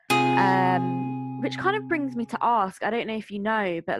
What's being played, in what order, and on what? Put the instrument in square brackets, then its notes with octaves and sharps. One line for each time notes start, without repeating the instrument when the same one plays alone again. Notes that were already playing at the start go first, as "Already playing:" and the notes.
[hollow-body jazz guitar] C3 F4 [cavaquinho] G#4